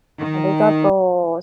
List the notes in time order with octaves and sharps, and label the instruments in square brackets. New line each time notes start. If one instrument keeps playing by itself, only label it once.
[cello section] D#3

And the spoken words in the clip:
ありがとう。